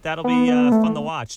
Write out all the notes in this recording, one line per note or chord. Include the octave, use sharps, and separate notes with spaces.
B3
B3
A3